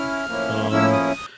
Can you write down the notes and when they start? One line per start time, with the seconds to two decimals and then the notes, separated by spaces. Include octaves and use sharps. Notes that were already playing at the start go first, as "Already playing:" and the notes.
Already playing: C#4 E4 F6
0.26 A2 F3 A#3 C#4 E4
0.70 A2 F3 A#3 C#4 E4 E6
0.93 D#6